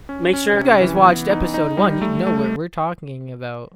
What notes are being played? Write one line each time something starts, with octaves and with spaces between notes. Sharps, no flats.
C#4
C#4
C3
E3
B3
D#4
D#4
G3
A3
A3